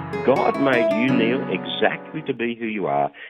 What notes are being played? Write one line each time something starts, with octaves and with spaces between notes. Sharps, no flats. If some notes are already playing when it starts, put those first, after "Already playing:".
Already playing: F#2 C#3 E3
G#4
F#4
E4
E4
D4
C#3 F#3 B3 C#4 D4 G#4